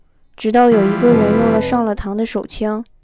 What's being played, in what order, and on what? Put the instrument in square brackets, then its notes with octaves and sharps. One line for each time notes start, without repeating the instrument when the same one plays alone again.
[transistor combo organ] E3 F3 G3
[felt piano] F1 [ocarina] B4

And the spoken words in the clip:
直到有一个人用了上了膛的手枪